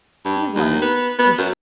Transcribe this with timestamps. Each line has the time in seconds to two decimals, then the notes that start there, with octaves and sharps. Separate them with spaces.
0.25 G2
0.56 D#2
0.82 B3
1.19 B3
1.38 F#2